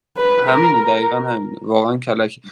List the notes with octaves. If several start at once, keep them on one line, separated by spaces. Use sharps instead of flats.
B4
A#4
A#4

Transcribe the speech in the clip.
همینه دقیقا همینه. واقعا کلک.